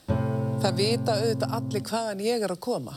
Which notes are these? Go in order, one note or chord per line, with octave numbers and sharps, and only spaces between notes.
A2 C3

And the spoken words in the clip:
það vita auðvitað allir hvaðan ég er að koma.